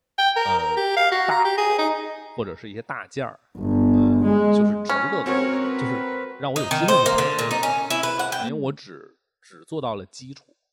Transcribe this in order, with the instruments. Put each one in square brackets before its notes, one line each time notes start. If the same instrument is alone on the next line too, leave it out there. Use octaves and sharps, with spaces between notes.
[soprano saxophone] G5
A#4
A#4
G4
F5
F#4
A#5
G4
G#4
D#4
[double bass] G1
G#3
[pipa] C#4
[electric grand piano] C4 F#4 A#4 [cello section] C#5
[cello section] B4
[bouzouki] D#4
D#3
C5
A#3
D3
A#2
D#4
C#4
E4
B4
F#5
G5